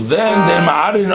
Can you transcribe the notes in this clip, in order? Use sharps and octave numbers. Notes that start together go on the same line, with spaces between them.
G3 A#3 D#4 G4